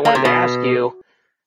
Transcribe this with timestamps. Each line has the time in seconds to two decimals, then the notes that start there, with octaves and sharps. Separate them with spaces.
0.05 A#3
0.15 C3
0.25 B2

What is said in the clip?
wanted to ask you.